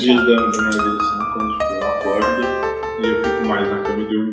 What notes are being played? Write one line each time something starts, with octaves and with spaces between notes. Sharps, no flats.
F6
D#6
F6
D#6
D#6
D6
D6
D#5
D5
D5
C5
G4
A4
A4
A#4
G4
G4
G4
A4